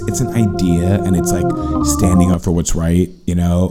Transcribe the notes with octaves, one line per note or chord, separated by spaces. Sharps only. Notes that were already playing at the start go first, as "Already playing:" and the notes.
Already playing: G2 F4
F3
G2
F3
G2
F3
F3 F4
C3
D#4
D2
C4
D2 D4
F3
C4